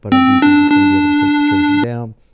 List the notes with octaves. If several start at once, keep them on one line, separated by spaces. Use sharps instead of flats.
C4
D4
D4